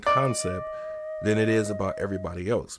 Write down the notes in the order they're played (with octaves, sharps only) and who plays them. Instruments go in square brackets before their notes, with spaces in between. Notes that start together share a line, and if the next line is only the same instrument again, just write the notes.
[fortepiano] D5 [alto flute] D#5